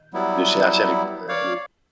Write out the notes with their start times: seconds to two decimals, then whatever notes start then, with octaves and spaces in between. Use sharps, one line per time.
0.14 F#3 G3 B3 E4
1.29 C#5 D5 F5